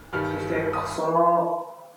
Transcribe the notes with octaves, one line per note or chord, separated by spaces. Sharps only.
G1 G2 D#3 G3 F6
D#6